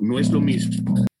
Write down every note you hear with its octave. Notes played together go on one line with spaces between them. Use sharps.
A#2 F3 G#3 B3
B2 G3 A#3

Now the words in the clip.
No es lo mismo.